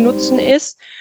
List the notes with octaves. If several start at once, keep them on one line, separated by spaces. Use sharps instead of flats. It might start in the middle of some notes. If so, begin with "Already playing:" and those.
Already playing: G#2 G3 C4